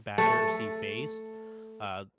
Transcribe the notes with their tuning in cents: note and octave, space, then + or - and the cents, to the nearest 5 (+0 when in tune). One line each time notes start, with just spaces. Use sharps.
A3 +5